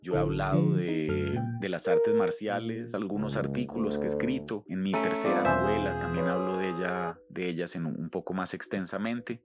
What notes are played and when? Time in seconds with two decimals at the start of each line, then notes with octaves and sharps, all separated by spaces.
0.11 A1 D3 E4 A4
0.52 D3 F3
0.88 D#4
1.08 F#2 A4 F6
1.33 A#2 G5
1.85 A#4
2.48 A#2
3.14 C#2
3.71 D2
4.93 A3 C#4 A#5 D#7
5.24 F3 B3 C4 F4 D5
5.45 E1 C5 E5 G#5 G6
5.63 G#4
6.17 B4 C#5